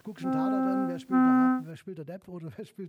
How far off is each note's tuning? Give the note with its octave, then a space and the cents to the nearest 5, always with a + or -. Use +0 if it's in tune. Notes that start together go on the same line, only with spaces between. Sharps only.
C4 +0
C4 -35